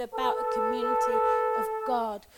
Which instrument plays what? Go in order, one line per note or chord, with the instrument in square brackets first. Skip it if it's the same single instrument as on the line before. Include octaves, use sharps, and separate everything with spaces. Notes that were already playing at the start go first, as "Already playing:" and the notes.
[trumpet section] A4 [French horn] B4